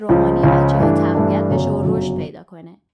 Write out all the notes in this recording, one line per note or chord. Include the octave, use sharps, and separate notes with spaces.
C#2 C#3 F3
C#2 C#3 F3
G2 E3 A3 D4
G2 E3 A3 D4
G1 F#2 C#3 F#3
G1 F#2 C#3 F#3